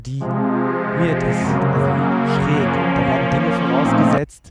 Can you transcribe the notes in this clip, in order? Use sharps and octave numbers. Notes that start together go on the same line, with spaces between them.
C3 F3 G#3
F#2 C#3 F#3 A#3
F3 A#3 C#4
A#2 F3 A3 C4 D#4